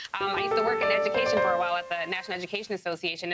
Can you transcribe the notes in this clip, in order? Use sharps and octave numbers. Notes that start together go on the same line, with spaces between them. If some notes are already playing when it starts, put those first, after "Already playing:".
G4
G4
A4
A4
D5
C5
D5
C5